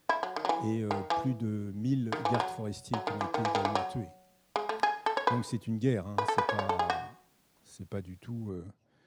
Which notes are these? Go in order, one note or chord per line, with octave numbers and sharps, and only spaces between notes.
E4
F#3
D#3
F#3
E3
D#3
E3
D#3
E3
G#3
F#3
F#3
D#3
E3
D#3
E3
D#3
E3
F#3
G#3
A3
G#4
A4
C#5
B4
B4
A4
B4
C#5
C#5
A4
G#4
F#4